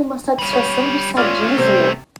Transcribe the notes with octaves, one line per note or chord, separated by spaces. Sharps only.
G3 C#4
C#5
A3 C#4 F4 D5 F6 A6
C3 G3 C5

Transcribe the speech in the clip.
uma satisfação do sadismo